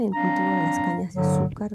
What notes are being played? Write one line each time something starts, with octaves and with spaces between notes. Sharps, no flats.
F#3 C4 D4 F5 A#5
G2 D3 F#3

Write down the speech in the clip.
en el cultivo de las cañas de azúcar